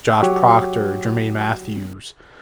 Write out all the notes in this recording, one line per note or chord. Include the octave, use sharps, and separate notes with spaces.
F#3 G4 C#5